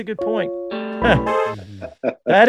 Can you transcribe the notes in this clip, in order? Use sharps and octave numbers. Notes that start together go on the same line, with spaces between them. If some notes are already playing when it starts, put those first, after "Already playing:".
F4 C#5
G3 A3
B1 C#3 E4 B4 B5
G#4 A4 C5 D#5 C6